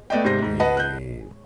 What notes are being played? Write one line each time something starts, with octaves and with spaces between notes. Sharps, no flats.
A3 B3 D5 D#5 G5
G#2 C3 C5 A#6
G#2
B4 D#5 F#5 A5
F#6 G6